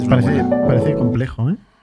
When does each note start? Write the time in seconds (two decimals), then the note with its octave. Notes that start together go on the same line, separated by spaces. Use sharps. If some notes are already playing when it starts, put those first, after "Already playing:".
Already playing: B2 G3
0.26 B2 F#3 A3 G5
0.38 F#5
0.51 D5
0.63 F#2 C#3 E3 A3
0.82 A4
1.00 B2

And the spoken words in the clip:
Es una Parece, buena... parece complejo, ¿eh?